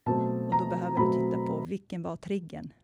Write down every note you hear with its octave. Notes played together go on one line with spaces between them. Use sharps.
B2 F#3 A3 C4 A5
A#5
B2 F#3 A3 C4 B5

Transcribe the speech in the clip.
Och då behöver du titta på vilken var triggern?